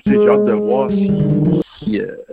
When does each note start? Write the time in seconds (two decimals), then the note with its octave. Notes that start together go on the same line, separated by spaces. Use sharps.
0.06 G#3
0.89 G3
1.09 D#3
1.20 D3
1.30 D#3
1.45 F3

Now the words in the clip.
J'ai hâte de voir si, si euh,